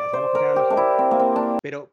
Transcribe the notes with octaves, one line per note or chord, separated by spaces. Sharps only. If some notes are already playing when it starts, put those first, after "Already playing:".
Already playing: D5
C5
A#4
G4
D4
E4
C4
A#3
C4
D4